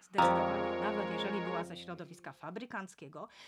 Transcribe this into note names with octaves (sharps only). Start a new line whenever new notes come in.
F2 F3 G3 G#3 A#4 C#5 A#5